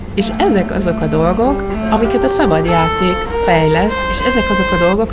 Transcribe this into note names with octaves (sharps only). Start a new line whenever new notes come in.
A3
A3
G3
A3
G4
A4
A#4
C5
C5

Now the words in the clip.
És ezek azok a dolgok, amiket a szabad játék fejleszt, és ezek azok a dolgok,